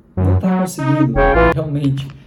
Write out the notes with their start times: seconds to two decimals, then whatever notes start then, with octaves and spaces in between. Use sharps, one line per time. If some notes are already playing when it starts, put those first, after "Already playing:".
0.17 F#2
0.44 F#3
0.79 D#4
1.15 E1 C#3 C#5 G5
1.34 A1 E3 F4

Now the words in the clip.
não tá conseguindo realmente